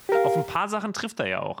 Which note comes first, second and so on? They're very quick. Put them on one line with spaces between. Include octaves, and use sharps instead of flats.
G4 A#4 F5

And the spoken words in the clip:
Auf ein paar Sachen trifft er ja auch.